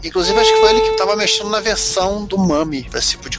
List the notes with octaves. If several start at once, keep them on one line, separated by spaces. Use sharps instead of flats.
A4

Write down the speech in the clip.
Inclusive, acho que foi ele que estava mexendo na versão do Mami, esse tipo de